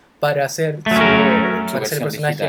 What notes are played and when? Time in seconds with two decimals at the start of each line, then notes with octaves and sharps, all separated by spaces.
0.86 A3
0.91 F#3
0.96 C#4
1.01 A#4